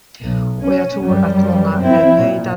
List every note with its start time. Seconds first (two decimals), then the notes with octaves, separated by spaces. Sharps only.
0.21 B1
0.61 C#4
1.03 F#2 G3
1.80 C4 E4
2.17 A#2